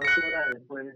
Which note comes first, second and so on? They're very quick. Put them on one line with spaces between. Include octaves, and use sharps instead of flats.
A#6 C#7 F#6